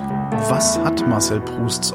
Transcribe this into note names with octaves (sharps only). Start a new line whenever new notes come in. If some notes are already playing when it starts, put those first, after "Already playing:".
Already playing: C#2
C#2
A3
E2
E3
E2
B2
B2
F#3